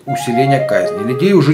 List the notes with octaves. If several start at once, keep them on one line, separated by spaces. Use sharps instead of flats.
F5
G#5
F5
F5
D#5
D#5
G#4
G4
G#4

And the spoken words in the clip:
усиление казни. Людей уже